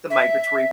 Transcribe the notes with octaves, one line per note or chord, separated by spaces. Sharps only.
E5